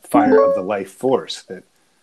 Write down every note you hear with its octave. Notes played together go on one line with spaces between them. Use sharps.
D4
F#5
C4
A4
C#5